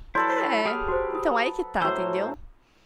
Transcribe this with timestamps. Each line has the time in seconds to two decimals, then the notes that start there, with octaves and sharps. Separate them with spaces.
0.15 F#3 E4 A4 B4 C#5 D5 C6
0.65 G4 G#4 F6
0.88 F#4 C5
1.15 D#6
1.82 A2 F#3 F#4 C5 E6